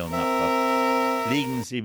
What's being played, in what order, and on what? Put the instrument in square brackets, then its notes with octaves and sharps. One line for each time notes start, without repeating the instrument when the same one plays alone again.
[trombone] C4 [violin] A#4 [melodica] E5